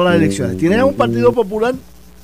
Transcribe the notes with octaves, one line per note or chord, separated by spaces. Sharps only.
G2
F#2
G2
A#2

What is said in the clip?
a las elecciones. Tienes a un Partido Popular